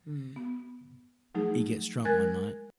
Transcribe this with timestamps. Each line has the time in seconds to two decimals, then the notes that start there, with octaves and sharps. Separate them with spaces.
0.36 B3
1.35 F3 F#3 A3 D#4 G#4
2.05 G#3 A#4 G#5 F#6 G#6 A6